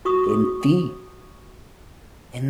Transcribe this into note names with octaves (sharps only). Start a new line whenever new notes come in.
F#4 C#6 D#6